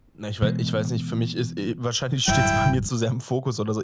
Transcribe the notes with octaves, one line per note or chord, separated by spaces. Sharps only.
B2 E3 G#3
D1 G2 F#3 E4 G5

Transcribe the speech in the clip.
Na, ich, weiß, ich weiß nicht, für mich ist, eh, wahrscheinlich steht es bei mir zu sehr im Fokus oder so.